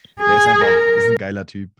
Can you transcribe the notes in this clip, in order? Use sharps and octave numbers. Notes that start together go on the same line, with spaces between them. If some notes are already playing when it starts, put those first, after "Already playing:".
G#4
A#4